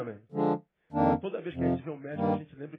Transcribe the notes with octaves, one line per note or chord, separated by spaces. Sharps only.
D3 F3 G#3 D4
F2 D#3 A#3 D4
F2 C3 F3
G2 D#3 G3 A#3